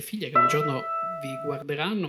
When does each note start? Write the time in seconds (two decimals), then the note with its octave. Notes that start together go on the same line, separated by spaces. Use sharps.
0.35 E5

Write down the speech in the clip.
figlie che un giorno vi guarderanno,